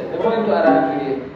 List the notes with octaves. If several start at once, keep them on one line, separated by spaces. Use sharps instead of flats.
A#4 E5
C#4 G4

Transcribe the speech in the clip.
نمی‌خوام تو عربی اینجوریه